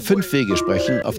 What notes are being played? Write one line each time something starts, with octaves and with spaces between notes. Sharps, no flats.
F6
E4 F4 D#5 C6 D6
F#4 C5 D5
G6 G#6 B6